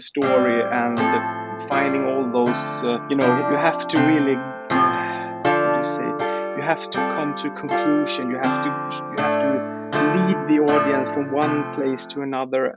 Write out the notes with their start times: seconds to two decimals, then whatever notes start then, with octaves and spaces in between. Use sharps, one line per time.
0.22 A2 G3 C4
0.97 A2 F3 C4 A4
1.71 A2 G3 F4 A4
2.46 D3 F3 A3 C4
3.21 C3 F3 D4
3.95 C3 A3 C4
4.70 A2 F3 C4
5.45 D3 F3 D4 F4 A4
6.19 G3 F4 A4
6.94 G3 C4 F4 A4
7.69 G3 F4 A4
8.44 D3 F3 C4
9.18 A2 A3 D4
9.92 D3 F3 A3
10.68 A2 F3 A3 D4
11.42 C3 F3 A3